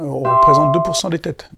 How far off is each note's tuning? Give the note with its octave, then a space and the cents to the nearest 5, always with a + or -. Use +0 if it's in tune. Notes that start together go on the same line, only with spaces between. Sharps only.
G4 +0 E5 +15 C6 +0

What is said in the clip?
On représente 2% des têtes.